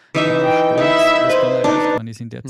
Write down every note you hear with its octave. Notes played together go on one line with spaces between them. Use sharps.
E3 D#4 E5
G5
D#4 E4 E5
B4 C5
D4 D#4 B4